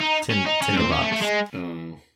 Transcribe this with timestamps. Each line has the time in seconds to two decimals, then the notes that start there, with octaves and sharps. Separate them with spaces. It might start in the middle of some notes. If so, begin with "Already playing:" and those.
0.01 D#4
0.30 C#4
0.46 D#4
0.62 C#4
0.77 C4
0.92 C#4
1.01 A3
1.12 A3
1.22 G#3